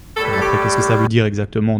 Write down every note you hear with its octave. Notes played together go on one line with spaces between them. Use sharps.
A2 G3 A4
B4
A4
G4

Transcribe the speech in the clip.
Alors après, qu'est-ce que ça veut dire exactement?